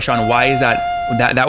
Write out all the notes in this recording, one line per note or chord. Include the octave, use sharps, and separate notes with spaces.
F5